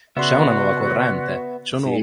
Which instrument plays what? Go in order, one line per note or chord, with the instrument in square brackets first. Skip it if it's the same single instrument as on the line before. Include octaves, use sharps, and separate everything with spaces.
[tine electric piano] C#3 D5 C6 [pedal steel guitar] B3 E5 [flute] F#4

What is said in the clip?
c'è una nuova corrente, c'è un nuovo Sì.